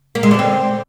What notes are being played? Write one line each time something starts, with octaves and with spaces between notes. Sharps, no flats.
A#3
G#3
D3
C4